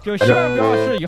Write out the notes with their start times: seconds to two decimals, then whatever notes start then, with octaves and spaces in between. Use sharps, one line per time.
0.21 C5
0.28 B2 B4
0.58 A2
0.73 C5